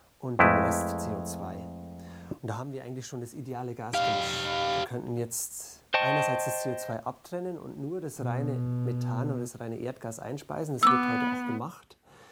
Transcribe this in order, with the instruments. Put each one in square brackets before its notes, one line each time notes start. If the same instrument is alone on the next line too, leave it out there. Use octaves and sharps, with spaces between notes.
[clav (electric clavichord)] F2 G#3 A3 E4 B4
[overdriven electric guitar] G4 F5
[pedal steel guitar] C5 D#5 G5 A5 C#6
[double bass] B2
[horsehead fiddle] B3 [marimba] D6 E6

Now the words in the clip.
und dem Rest CO2. Und da haben wir eigentlich schon das ideale Gasgemisch. Wir könnten jetzt einerseits das CO2 abtrennen und nur das reine Methan oder das reine Erdgas einspeisen. Das wird heute auch gemacht.